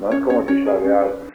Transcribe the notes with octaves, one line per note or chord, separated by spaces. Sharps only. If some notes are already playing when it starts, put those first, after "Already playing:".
C#4 C#5
C#4 C#5
C#4 C#5
G#4
C#4
B4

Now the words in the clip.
No es como si B'Av,